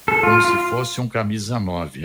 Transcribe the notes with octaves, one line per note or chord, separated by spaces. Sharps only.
A4
F4
F4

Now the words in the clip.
como se fosse um camisa 9.